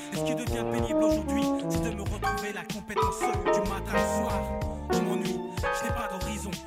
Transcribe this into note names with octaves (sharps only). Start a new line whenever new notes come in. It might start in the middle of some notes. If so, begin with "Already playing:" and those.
D#3
A#2
D#4
C#4
E3
G#4 G5 C#6 G6
G4 A4 B5 D6 D#6
F4 G4 G#4 F#5
D4 F4 G#4 A4 D#5 A#5
G#3 A#4 C5 D#5 G5 A#5
F3 A#3 F4 F#4
B4 C#5 G#5 A5 D#6 G6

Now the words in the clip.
Et ce qui devient pénible aujourd'hui, c'est de me retrouver là complètement seul du matin au soir. Je m'ennuie, je n'ai pas d'horizon.